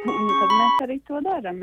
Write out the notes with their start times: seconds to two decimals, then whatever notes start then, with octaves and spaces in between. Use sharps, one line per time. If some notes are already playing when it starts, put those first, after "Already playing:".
Already playing: G#4
0.08 C#6
0.29 C#4 C#6
0.50 B5